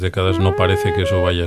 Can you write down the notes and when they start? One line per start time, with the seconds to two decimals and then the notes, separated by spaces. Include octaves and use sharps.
0.27 E4
0.40 G4
0.53 G#4
1.02 C#5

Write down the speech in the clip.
décadas. No parece que eso vaya